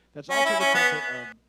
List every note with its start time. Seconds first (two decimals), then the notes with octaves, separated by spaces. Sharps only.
0.30 C#4
0.45 E4
0.60 C#4
0.74 B3